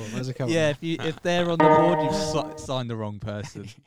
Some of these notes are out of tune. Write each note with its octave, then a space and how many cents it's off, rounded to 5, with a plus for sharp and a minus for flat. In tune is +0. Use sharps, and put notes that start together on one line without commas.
D#3 +0 D#4 -40 A#5 +0